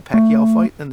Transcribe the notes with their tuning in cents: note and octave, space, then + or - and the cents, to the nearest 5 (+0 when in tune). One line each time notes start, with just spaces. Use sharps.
A3 +20